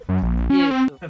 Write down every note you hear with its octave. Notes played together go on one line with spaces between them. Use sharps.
F#2
A#1
C#4
C4